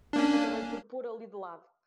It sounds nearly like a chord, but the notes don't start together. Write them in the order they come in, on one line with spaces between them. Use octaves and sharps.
D4 A#3 C#4